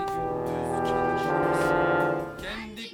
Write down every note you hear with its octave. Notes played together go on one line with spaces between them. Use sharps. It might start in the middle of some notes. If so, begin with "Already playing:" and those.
Already playing: G4
E2 B2
G4
E2 D3 F3